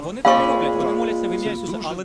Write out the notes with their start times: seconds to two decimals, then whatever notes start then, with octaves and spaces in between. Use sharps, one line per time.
0.25 G#3 A#3 C4 F4 D5 F5 B5 C#6